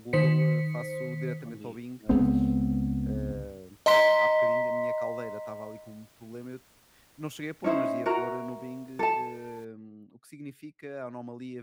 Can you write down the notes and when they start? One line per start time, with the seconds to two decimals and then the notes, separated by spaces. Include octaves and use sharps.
0.13 D#3 C5 B6 C#7
2.09 C#2 G#3 B3 C4
3.86 D#5 A#5 C6 B6
7.64 C#4 D#4 E4 C5
8.05 E4 F#4 A#4 A#5
8.99 A4 A5